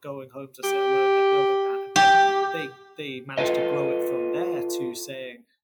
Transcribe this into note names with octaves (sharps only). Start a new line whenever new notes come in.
G4
G4
F4 A4 B4 D#5